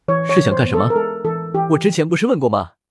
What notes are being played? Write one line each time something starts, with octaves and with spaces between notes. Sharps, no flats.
E3 C#5
C#5
E3
C5
B3
A4
A#4
G#3 A4
E3 A4
E3 G4